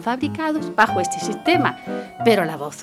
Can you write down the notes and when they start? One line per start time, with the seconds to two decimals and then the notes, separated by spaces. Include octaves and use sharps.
0.22 G#2
0.56 F3 A3 D4
0.88 G#2 G5
1.21 F3 A3 D4
1.46 F5
1.54 B2 F#5
1.87 G3 B3 D#4
2.20 B2 F5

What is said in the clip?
fabricados bajo este sistema. Pero la voz